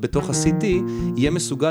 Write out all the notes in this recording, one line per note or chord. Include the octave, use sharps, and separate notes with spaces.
F3
F#3
D#3
F3
A#2 F#3
F3
D#3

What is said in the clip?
בתוך ה-CT יהיה מסוגל